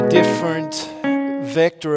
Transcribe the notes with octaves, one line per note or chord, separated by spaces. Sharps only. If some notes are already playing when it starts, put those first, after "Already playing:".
Already playing: B2 G#3 B3
D#4
C#4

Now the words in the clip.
different vector